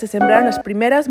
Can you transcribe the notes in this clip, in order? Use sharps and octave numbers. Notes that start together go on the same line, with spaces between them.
C#4 B4 F#5
D#5